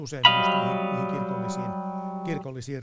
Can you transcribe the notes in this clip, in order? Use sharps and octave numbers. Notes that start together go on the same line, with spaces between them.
F#3 G3 D#5 F5 B5